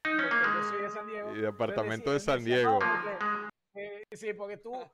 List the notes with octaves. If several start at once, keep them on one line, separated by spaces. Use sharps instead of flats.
D#4
C#4
A#3
G#3
F3 A#3
G#3